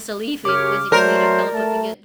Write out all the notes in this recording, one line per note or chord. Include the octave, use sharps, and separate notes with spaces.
F#2 C#3 G4 C#5 D6 F6
F#3 A3 A#4 C5 D5
A3 A5